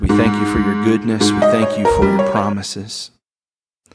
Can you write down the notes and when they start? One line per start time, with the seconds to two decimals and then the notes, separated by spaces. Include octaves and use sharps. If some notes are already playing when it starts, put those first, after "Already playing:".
0.09 G#2
1.21 G#2
1.42 D#5
1.62 C#5
1.85 A#4
2.02 G3
2.19 C#5